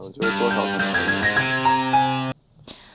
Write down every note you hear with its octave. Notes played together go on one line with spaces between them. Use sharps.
G2 F6
G6
G2 G6
F2 G#6
G2 G#6
G#2 A#6
C3 G#6
A#5
G#5